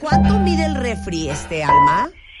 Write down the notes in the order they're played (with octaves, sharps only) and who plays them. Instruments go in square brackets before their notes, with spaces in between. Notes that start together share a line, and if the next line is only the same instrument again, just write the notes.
[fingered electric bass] D#2 D3 G3 [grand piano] G5
[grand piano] B5